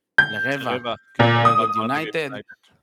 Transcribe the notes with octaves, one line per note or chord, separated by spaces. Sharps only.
G6
A#2
D#6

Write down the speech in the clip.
לרבע, לרבע, כן, לרבע נגד יונייטד,